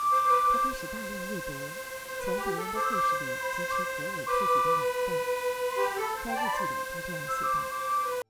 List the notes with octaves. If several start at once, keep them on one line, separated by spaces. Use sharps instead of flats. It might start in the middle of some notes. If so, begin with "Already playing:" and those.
Already playing: D6
C5
C5
B4
B4
C5
C5
B4
G4
A4
C5 D6
E6
D6
B5
C6
C6
D6
C6
C6
C6
B4 D6
C6
G4 B5
A4
C5
C5 G5
D5 A5
B5
C5 C6
E6
D6
C6
D6
C5
B4